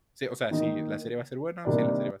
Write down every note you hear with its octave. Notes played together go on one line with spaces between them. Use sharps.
D#3 A#3 D#4
C3 D#3 G3 A#3 D4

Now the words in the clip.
O sea, si la serie va a ser buena o si la serie va a